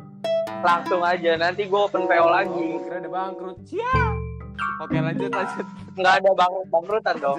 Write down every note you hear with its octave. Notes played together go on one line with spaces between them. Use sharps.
E5
A2
C4
E4
E4 F4 B4 C#5 F#5 A#5
D2 A#2 E3 A4 C6 D7
C#6 D6 E6 F6 G6
D3 F3 C4 D#4
C4 A#4
A#5 B5 E6 F6